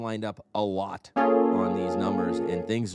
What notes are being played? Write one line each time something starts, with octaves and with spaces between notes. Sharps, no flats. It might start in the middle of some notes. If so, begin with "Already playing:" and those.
A#3 C#4 F4 G#4 A4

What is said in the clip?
lined up a lot on these numbers, and things